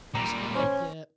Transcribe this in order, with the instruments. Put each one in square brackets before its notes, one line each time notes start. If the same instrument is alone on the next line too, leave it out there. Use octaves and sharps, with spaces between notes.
[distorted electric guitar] A#2 G3 [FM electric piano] A#5
[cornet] C#4 [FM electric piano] C5 C#5